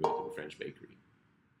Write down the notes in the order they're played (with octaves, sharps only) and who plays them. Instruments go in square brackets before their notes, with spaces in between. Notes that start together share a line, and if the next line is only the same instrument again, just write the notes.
[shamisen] A#4